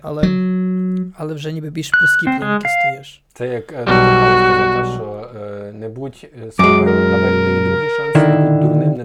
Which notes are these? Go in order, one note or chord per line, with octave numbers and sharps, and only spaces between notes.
F#3
F#6
C4
G#3
F5
B1 G3 F#4
F#2 G#3 D6
A#4
D3 D#3 E4